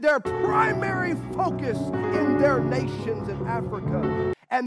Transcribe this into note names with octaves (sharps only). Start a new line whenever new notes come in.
E1 F#4 A4
E2 C#3
B1 E4
B2 G#3 C#4
B1
B2 F#3
F#2
D3 F#3 C#4
G#2 F#4
G#4
G#3 C#4 D4 F#4
C#2
C#3 E3
G#2
G#3 B3
C#2
B2 F#3 B3
E1
D2 D3 A3
F#1 F#4 A4